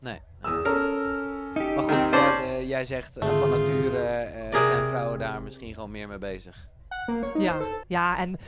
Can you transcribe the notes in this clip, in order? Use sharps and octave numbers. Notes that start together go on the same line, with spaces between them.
E2 D#6 E6
C#4 A4 A#4
D#4 G4
D#3 C4
C#4 C5 D5 A5 A6
G#2 D3 D#3 A3 C4 F4 G#4
C3 G#4 A#4 D5
F#5
A#3
C#5
D#4
C5
A4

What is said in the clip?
Nee, nee, nee. Maar goed, jij zegt eh, van nature eh, zijn vrouwen daar misschien gewoon meer mee bezig. Ja, ja, en